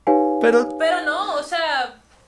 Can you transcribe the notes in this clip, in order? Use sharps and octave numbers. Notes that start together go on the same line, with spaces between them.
D#4 G4 B4 C#5 F5 G#5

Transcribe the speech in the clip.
Pero, Pero no, o sea,